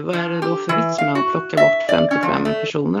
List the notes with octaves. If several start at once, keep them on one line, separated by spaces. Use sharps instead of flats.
F3
G4
E3
F5
F#4
E5
D5
C#4
F3
A3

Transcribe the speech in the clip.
vad är det då för vits med att plocka bort 55 personer